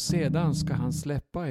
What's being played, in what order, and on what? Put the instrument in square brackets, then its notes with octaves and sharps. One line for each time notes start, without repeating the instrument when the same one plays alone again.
[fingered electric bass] E1 D#3 F#3 D4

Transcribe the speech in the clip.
sedan ska han släppa